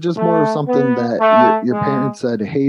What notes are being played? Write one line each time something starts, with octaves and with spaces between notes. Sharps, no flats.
A3
B3
A3
G#3